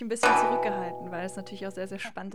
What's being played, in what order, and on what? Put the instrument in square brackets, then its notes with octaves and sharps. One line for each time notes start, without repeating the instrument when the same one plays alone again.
[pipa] B2 E3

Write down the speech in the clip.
ein bisschen zurückgehalten, weil es natürlich auch sehr, sehr spannend